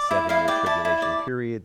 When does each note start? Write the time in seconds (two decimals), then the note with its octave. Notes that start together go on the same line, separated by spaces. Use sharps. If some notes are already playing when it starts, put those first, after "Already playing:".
Already playing: D5
0.11 E4 E5
0.29 E4 F5
0.48 D5 G5
0.66 E4 A5
0.85 E4
1.02 D5